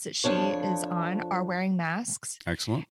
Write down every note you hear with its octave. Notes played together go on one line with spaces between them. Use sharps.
F2 F3 D4 C#5